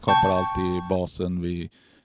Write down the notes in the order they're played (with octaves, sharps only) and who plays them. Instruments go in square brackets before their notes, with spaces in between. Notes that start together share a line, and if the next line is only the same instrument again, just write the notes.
[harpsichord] G5 A5 C#6